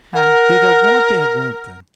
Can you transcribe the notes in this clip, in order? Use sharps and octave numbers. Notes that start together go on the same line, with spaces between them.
A#4 F#5